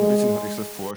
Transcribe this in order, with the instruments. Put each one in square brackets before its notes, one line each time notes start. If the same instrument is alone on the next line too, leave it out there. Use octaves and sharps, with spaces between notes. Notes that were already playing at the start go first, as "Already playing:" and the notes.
Already playing: [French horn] G#3